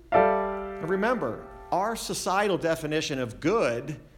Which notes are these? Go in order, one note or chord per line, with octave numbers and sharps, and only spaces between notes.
G3 G4 A4 D5 E5 F5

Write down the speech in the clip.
Now remember, our societal definition of good